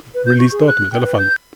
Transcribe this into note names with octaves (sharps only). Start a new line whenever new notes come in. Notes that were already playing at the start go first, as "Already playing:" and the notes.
B4
G6
C#6
G#4
F#6
G5
B4
G6